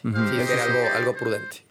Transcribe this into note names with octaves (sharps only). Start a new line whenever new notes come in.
D#4 G4 C5 F5 G5
D#5
D5
C5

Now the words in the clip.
Ujú, Sí, eso sería sí. algo, algo prudente.